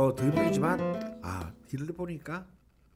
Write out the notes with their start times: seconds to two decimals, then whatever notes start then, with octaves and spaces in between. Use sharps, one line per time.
0.18 C3
0.32 E3 A3 E4
0.48 G3
0.63 B3 D4
0.79 F3
0.94 A3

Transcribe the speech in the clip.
어더 힘들지만 아 뒤를 보니까